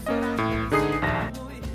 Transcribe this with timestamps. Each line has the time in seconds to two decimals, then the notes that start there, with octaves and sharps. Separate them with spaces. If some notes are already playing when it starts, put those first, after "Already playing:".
0.06 A#3 C#4 D#5
0.38 A2
0.71 D3 D#4 G#4 D#6 C7
1.02 A#1 D#2 A#6